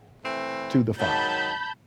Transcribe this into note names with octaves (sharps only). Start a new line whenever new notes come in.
E3 A3 C4
D#3 F#3 G#3 A5 B5 G6